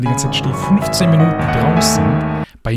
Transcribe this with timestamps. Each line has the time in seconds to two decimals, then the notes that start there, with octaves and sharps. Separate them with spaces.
0.06 C#3 G#5 B5
0.25 G#1
0.44 F#2
0.54 C#6
0.63 G#1 G#5 B5
0.82 G#1 E5 G#5
1.00 G#1 C#5 E5
1.19 D#3 D#5 F#5
1.39 D#2
1.48 D#5 F#5
1.57 A3
1.77 A3 E5 G#5
1.95 D#3
2.15 A3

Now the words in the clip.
die ganze Zeit, stehe 15 Minuten draußen bei